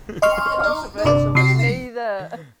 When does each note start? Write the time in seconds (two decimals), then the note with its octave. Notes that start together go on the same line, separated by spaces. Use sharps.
0.22 D#5 C6 C#6 F6
1.04 G1 C3 D4 D5
1.35 C3 C7